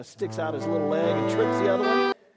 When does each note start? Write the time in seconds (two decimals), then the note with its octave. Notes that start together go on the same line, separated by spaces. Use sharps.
0.17 A2
0.60 G3
1.01 A2
1.42 B3
1.83 G4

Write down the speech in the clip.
of sticks out his little leg and trips the other one.